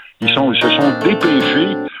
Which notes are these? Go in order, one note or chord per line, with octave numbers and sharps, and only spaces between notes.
A#2
A#2 C#4 D#4
C4 D4
A3
C4 D4
F#3 C4 D4